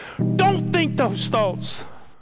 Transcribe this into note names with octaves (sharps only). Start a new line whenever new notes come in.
B2 E3 G3 D#4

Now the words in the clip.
Don't think those thoughts.